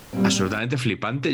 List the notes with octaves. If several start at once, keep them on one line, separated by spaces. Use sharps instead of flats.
A#2 G3 C4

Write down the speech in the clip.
absolutamente flipante.